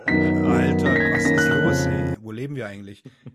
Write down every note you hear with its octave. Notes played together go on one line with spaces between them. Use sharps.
F#2 D#3 F#3 B3 D#4 B6
F#2 D#3 F#3 B3 D#4
D#3 A#3 C#4 A#6
B6
G#6
A#6
B6
D#3 A#3 C#4 A#6
F#6
F#6
F2 C#3 F3